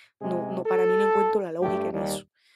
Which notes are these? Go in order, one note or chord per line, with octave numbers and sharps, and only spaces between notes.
C3 G#3 G#4
A4
G2 A3 G4
D#2 G3